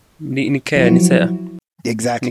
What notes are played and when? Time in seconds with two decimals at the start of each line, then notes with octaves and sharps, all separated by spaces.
0.76 F3
0.79 E4
0.81 F#3
0.84 F#4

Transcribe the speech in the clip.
Ni- nikea nisea exactly.